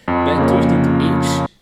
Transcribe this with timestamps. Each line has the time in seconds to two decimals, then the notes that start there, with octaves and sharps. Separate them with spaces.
0.08 F2
0.38 C#3 F3 A#3